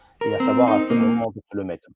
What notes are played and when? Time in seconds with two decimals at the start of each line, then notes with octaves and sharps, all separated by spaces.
0.21 A#4
0.40 C4
0.68 D#4
0.90 A#3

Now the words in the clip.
et à savoir à quel moment on peut le mettre.